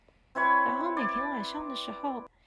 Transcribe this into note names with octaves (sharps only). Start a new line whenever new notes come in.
C4 E4 B4 C#5
D5